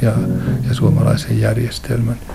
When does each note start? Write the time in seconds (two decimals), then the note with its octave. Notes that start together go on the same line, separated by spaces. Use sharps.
0.15 E2 B2 F#3 A#3 C#4
0.47 C#2 B2 G#3
0.80 D3 F3